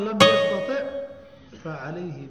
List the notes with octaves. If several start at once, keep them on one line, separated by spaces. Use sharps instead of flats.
C#5 D#5